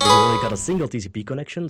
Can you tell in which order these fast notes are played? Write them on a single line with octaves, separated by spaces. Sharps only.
C#4 G#4 B4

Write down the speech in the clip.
We've only got a single TCP connection.